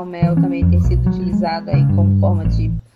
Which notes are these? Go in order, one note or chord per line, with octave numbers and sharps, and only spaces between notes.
E3
C#4
F2
B1
F#3
G#3
C#3
G2
A1